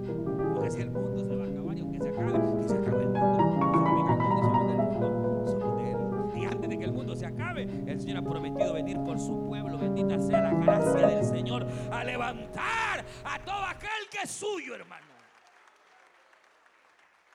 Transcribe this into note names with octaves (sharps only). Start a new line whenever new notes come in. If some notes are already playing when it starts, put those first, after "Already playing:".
Already playing: B2 G3 G4
E3 A#4
E4
C#3 G4
G4
E3 G#4
B4
B2 A#4
B2
G3 B4
G3
G3 B4
C#3
E3
C#3
G#3 B4
A#2
G4
G#3 E4
G#3
G3 A#4
B2
B4
G3
G#5
G3
E3 A#5
C#3
C#6
E3 C#6
B5
E3
B2 A#5
B5
G3 A#5
B2 B5
A#5
G3
G#3 E5
A#2
B4
A#2
B4
G#3
G3 B4
G#4
B2
A#4
G3 B4
A#4
G3
G4
G#3 G#4
A#2
G4
G#3
E4
G#3
B2
G#3
G#3
B2
G3
C#3
G3
C#3
C#3 G#4
C#3
C#5
C#3 D#5
C#3
C#3
G#3
G#3
C#3
C#3
G3
G3
C#3
G3 E5
E3
G3 D#5
A#4
C#3 B4
C#5
G#3 D#5
B2